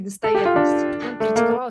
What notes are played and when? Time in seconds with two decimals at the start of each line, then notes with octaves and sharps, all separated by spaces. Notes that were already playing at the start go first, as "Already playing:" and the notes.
0.24 A4
0.35 G4
0.45 F4
0.56 D4
1.20 A3
1.36 A#3